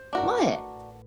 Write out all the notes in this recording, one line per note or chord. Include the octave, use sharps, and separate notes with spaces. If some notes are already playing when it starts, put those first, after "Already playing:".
D4 F#4 A#4